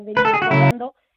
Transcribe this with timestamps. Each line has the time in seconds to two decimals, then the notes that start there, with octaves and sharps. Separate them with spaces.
0.17 B4
0.25 A4
0.34 G#4
0.42 F#4
0.50 C#3 F#3 E4